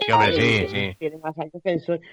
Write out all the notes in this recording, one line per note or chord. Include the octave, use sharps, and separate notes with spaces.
G#4
A#5
B4
G4